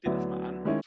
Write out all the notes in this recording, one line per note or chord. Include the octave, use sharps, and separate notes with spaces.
D2 D3 F#3 B3 E4
D#3 G#3 C#4 E4